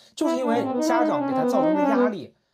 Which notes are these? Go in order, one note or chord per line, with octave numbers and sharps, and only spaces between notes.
E4
D4
C#4
C4
B3
D#4
E4
D#4
D4
C#4
C4
B3
C4
D#4
D4
C#4
B3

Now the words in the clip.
就是因为哦。家长给他造成的压力，